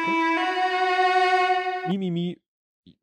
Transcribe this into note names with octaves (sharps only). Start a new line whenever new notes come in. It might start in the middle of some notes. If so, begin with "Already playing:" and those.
Already playing: E4
F#4